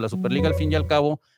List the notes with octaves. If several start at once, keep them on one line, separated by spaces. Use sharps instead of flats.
F#3
F2 B4
C#5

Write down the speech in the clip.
La Superliga, al fin y al cabo,